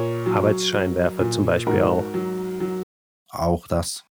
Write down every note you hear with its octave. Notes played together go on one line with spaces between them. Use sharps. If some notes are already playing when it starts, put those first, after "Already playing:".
Already playing: A#2 A#4 C#5
F#3
F#3
A#2
G#2 F#4 A#4
F#3
F#3